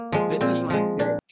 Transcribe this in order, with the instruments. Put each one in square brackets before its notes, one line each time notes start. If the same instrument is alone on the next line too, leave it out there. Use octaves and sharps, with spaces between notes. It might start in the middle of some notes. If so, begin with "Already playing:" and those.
Already playing: [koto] A#3
F3 G#3
A#2 C4
F3 G#3
A#2 D4